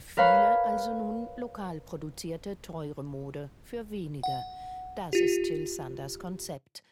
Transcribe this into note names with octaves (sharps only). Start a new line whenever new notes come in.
A#4 B4 C#5 F5 B5
F#5
F4 G4